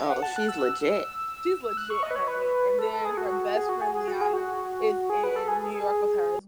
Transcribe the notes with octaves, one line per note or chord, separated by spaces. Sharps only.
F#5
A5
F#6
E6
E6
F#6
C#6
D#5
B4
C#5
B4
A4
A4
G#4
F#4
G#4
F#4
G#4
G#4
F#4
G#4
F#4
G#4
B4
A4
G#4
G#4
G#4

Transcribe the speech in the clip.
Oh, she's legit. she's legit, honey. And then her best friend Liana is in New York with her as